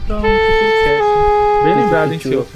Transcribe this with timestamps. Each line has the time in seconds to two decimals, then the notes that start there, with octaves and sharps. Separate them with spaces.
0.24 A4
1.00 G#4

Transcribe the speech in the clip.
para um futuro cast. Hein? Bem lembrado, hein, tio?